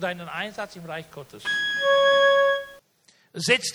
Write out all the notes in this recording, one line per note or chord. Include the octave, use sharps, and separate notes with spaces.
G#6
C#5